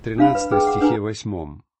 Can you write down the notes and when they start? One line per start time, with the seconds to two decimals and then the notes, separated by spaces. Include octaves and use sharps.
0.18 D4 F5 B5
0.35 B4
0.51 G#4 B4 G5
0.67 F#5 D6
0.81 D4 B4 G#5 A#5